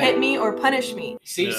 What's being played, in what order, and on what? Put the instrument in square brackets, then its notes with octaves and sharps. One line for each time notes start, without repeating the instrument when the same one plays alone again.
[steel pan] E4 G4 B4 [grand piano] A4
[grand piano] B3
A3
A3